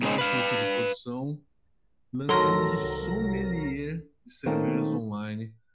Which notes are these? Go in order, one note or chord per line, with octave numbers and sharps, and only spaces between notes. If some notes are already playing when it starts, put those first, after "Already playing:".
G#2 C#3 C4 C#4 D#4
B4 F5
D2 G#2 D#3 F#3 A4 A#4 C6 A#6
C2
D#3 A3 A#3 C4 C#4 D#4